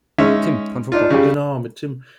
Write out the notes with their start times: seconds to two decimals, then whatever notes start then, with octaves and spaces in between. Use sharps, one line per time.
0.18 G#3 C#4 D#4 C#5 E5
0.92 D4 D#4 F4
1.10 C#3 G3